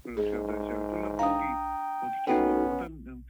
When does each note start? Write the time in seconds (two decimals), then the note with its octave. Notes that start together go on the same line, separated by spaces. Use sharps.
0.17 G#2 G#4
1.19 D4 F5 G5 A#5 D#6
2.27 B3 C#4 D#4 F#4 A4 G5